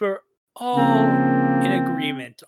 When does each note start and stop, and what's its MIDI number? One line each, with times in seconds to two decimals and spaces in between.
0.75 2.14 49
0.75 2.14 53
0.75 2.14 58
0.75 2.22 60